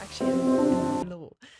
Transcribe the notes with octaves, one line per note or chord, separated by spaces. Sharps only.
C4
C4
D4